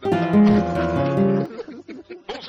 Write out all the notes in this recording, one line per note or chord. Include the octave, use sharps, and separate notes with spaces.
G4
E3 F3 F4
G#3
E2
E2
C#3
G3